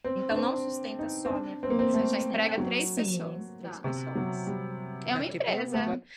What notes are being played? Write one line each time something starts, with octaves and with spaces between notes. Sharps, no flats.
C4
D4
C4
D#4
C4
D4
C4
A#3
C4
A3
F#3
C3
F#3
G3
A3